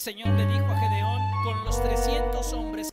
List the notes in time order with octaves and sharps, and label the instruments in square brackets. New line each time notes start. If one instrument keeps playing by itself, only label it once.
[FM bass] G2 [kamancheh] C#4
[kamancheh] A5
C#6
[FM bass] F#1 [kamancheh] A#3 B3
[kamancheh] D#4